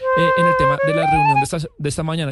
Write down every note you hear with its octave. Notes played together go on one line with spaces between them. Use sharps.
C5
C#5
D5
G5
G#5
A5
G#5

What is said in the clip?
eh, en el tema de la reunión de esta, de esta mañana.